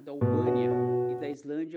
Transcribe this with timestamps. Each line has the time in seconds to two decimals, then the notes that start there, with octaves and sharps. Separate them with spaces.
0.21 B2
0.47 F#4
0.71 F#4